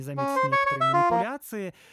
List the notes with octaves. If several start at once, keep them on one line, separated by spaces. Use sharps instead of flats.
C#4
C5
C#5
C#5
E5
F4
A#3